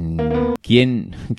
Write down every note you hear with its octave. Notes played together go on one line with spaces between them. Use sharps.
A#3
A#3
B3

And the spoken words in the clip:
¿Quién,